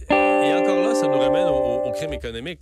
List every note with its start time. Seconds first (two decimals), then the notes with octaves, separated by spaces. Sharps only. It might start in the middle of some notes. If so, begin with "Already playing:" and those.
0.10 D4 G4 C5